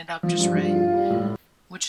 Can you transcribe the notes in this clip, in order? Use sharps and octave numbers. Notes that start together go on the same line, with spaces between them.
F3
G2
F4
F4
G3
A2